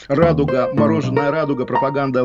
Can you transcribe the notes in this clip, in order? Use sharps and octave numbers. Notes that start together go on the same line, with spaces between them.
D#2
C5
A2
B1
A#4
A#5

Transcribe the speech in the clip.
«Радуга», «Мороженая радуга», пропаганда